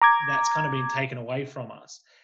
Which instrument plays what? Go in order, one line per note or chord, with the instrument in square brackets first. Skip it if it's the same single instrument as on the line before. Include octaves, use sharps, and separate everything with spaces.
[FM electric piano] A#5 D6 G#6